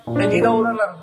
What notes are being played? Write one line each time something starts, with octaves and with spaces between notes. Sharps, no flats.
A#2
D4
G#3
F3
A#3